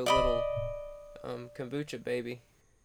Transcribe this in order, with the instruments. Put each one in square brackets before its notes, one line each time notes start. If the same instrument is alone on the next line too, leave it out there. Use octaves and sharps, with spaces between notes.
[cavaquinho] D5 D#5 B5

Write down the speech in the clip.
a little um, kombucha baby.